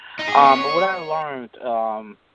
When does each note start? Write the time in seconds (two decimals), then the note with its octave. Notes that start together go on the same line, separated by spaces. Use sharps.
0.19 D#4
0.28 G#4
0.37 B3
0.45 C#5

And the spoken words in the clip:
um, what I learned um,